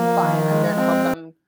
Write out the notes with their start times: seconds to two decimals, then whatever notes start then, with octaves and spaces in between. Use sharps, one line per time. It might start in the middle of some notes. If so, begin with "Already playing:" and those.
Already playing: F3 A#3
0.21 D#3
0.50 G#3
0.77 C4